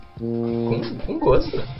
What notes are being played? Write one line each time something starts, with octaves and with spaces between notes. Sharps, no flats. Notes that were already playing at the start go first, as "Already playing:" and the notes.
A#2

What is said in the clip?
Com, com gosto.